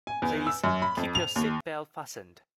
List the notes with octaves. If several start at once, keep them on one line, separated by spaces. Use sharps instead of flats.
G#5
E2
E6
F#2
B5
F2
F7
D#2